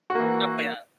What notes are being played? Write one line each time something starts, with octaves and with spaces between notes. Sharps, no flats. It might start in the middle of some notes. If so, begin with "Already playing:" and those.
E3 A#3 F#4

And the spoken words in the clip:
apa ya?